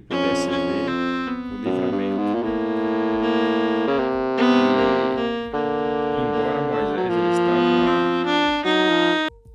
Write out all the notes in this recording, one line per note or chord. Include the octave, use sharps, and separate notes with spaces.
F2 C#4
C#4
C4
B3
F#2
G2
G#2
A#2
A2 A#3
A#3
C#3
C3
B3
A#3
A#3
D3 A#3
A#3
A3
F#3
F3 A#3
B3
C4
D4
F#3 D#4
F3